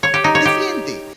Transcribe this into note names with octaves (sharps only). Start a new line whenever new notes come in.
C#5
G4
D#4
C#5
G4